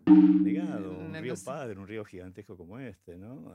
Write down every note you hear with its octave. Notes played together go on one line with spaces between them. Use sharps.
F#3 D4 D#4